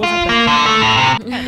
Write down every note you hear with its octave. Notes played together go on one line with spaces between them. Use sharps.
F4
A#3
D3
A3
A2
C3